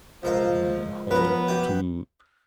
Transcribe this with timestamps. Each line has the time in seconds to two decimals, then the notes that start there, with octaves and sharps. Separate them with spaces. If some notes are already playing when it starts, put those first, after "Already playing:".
0.23 C#2 F3 A#4 F5
1.11 F3 B3 A#4 B4 C#5
1.47 F#2 G5 D6